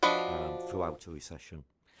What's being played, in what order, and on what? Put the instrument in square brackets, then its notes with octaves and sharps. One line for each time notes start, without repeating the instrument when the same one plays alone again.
[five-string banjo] F3 D4 F#4 B4 D#5